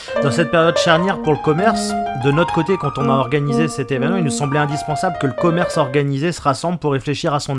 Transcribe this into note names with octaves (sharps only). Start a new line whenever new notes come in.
C5
A#3 D5
C5
D5
D#5
C6
A#5
A#3
G5
G#5
G5
G#3 F5
D#5
F5
G5
G#5
C6
A#5
G#5
A#5
D6
D#6
A#3 D6
A#3
A#3
D6
A#5
G#5
F5
G5
F5
F5
D#5
A#3 D5
C5
D5
C5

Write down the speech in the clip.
Dans cette période charnière pour le commerce, de notre côté, quand on a organisé cet événement, il nous semblait indispensable que le commerce organisé se rassemble pour réfléchir à son